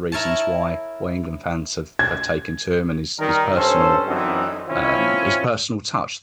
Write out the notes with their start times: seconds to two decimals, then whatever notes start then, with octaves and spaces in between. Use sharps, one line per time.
0.12 E4 A#4 C#5 A5
1.99 G#6
3.18 D#3 G3 A#4
3.56 G2 C#4 A4 C5
4.06 F#2 D3 E3 C4 D#4
4.68 D#3 C4 C#4 E4 F4